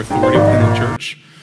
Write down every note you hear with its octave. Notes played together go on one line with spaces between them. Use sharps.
G#2 G5
C5
G#1 D5
D#5
A#2